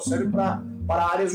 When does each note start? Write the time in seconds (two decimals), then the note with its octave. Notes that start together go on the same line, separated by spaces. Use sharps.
0.06 G#2 C4
0.16 A#3
0.25 G#3
0.33 F#3 A#3
0.43 G#2
0.80 F2